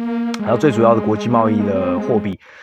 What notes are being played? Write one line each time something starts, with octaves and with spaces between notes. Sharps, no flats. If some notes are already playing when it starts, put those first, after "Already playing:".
Already playing: A#3
G#3
G#3
A#3
A#3
G#3
C4
G#3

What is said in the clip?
然后最主要的国际贸易的货币。